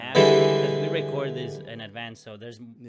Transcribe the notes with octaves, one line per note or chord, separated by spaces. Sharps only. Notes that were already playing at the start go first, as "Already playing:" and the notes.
D3 E3 G3 G#3 E4